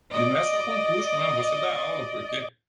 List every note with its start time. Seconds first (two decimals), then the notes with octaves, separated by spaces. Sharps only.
0.12 D5 D#5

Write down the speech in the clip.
E não é só concurso, não, você dá aula, porque